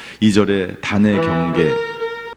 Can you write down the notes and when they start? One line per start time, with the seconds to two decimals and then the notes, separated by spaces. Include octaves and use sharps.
1.12 E3
1.54 A#4
1.99 A#4